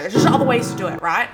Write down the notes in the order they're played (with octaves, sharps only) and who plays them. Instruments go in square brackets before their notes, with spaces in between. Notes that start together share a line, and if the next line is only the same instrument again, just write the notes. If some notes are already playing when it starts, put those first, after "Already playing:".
[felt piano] A2 C3 D#3 F#3 A3 A#3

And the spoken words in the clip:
There's just other ways to do it, right?